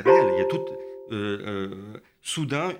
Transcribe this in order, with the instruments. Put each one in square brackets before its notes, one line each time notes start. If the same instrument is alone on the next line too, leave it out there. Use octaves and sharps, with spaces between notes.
[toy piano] F4 G4 C5 C#5 A5 A#5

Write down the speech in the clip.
réel. Il y a tout, euh, euh, soudain,